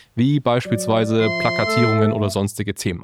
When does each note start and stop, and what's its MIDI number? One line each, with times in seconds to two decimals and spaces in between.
0.65 1.06 54
0.65 1.16 74
1.21 1.65 53
1.21 2.30 76
1.21 1.98 84
1.67 2.27 57
1.67 2.09 69